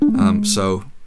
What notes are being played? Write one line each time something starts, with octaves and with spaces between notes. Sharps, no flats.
D4
A3
C4
G#3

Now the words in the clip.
Um, so